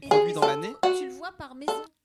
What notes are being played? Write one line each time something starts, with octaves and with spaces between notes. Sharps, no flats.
G#4
A4
F#4
A4